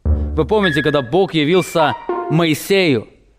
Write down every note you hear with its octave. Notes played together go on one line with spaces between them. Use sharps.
D2
G#6
D7
A#5
F4